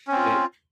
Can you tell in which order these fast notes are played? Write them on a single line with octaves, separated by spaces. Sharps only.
C#4 C4 F4